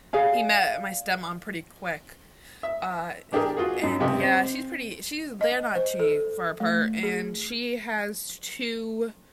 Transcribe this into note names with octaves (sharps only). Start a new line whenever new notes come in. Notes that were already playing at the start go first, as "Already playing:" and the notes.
G#4 D5 F5 G#5
E5
E3 D4 G4 G#4 A#4
F4 F#4 G#4
F#2 D#4
C#2 C3 G4 D#5
C4
D#5
C5
A4
A3
G#4